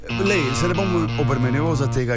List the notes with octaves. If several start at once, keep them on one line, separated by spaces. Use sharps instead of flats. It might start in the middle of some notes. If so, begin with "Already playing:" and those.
A#2
A2
A#2
A2
A#2